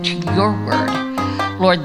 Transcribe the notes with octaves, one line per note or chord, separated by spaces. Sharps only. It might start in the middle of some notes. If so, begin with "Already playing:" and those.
Already playing: F3
G#2 A#3
C4 D#4
G#4
G4
G2 G#4
G4